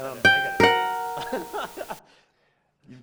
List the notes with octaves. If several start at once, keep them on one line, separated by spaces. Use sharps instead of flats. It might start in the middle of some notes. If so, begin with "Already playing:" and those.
G5
A#4 F#5